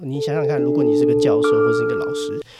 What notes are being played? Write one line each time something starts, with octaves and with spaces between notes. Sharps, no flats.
A4
A4
D4
A4
A4
D4
A4 D6 F6
A4
D4
A4